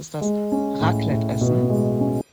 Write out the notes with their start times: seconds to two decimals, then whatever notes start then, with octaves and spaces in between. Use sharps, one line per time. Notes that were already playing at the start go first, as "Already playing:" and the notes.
0.21 G#3
0.52 C#4
0.81 A2
1.10 A2
1.41 B2
1.70 G#3
2.00 C#4